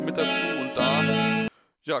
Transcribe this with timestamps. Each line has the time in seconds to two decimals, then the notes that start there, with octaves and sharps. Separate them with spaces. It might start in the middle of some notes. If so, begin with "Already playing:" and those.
Already playing: F#3 C4 D#4
0.19 A3 C#4
0.79 A2 E3 A3 C4 C#4
1.08 A3 C#4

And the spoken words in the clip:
mit dazu? Und da, ja,